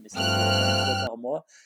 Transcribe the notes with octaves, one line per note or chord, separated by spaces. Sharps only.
G2 F3 A3 C4 G5 F6 F#6